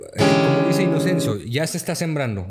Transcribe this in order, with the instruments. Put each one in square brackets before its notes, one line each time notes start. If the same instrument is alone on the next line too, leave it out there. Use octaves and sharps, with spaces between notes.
[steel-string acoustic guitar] D3 E3 G#3 C#4 G4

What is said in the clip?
eh, como dice Inocencio, ya se está sembrando.